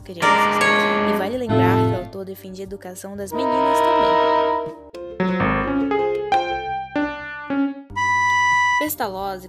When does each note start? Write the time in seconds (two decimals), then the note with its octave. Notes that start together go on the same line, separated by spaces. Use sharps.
0.22 G#3 D4 A#4 D5
0.61 C#5
1.49 F1 A2 A3 F4 A4
3.32 D#4 E4 A#4
5.20 F#3
5.40 G#1
5.67 C#4
5.91 G#4
6.32 G5
6.96 D4
7.50 C#4
7.96 B5